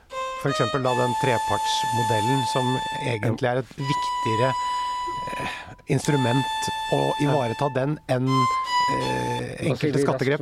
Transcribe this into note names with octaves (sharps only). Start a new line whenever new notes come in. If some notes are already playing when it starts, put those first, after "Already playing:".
C5
D#5
A5
B5
A5
C6
B5
A5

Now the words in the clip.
f.eks. den trepartsmodellen som egentlig er et viktigere Eh, instrument å ivareta den enn eh, enkelte skattegrep.